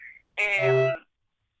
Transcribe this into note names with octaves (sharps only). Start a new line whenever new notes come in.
C3 E5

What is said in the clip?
Em,